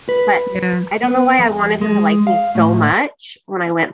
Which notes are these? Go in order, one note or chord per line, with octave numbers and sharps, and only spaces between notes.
B4
B3
F2
G#3
F5
A2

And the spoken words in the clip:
But yeah. I don't know why I wanted him to like me so much when I went